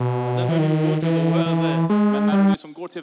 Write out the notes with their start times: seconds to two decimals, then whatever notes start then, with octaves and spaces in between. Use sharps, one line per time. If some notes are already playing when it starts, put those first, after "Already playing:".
Already playing: B2
0.49 E3
0.59 D#3
1.02 E3
1.46 E3
1.90 G#3
2.32 G3